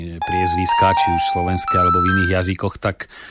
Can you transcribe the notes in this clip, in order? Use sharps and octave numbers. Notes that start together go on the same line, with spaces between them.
G#5
A#5
G5
E6
G6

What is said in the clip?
priezviska, či už slovenské alebo v iných jazykoch, tak